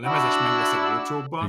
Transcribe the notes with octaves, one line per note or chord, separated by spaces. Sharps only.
D4 E4 F#4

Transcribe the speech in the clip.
lemezes megveszed olcsóbban,